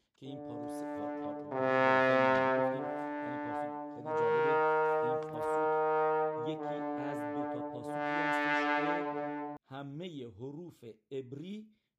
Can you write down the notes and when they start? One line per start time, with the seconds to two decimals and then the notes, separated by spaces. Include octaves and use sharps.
0.26 D3
1.52 C3
2.79 D3
4.06 D#3
5.32 D#3
6.59 D3
7.86 D3
9.13 D3